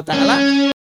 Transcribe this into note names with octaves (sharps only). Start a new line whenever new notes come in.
C#4